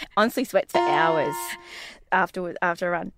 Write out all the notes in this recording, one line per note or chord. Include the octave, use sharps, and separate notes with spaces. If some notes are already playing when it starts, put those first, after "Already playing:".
F4 A#5